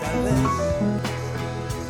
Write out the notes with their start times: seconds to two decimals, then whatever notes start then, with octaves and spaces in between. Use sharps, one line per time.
0.13 B3
0.30 C3
0.45 C#6
0.59 D5
0.80 G#3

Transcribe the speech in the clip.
tal vez.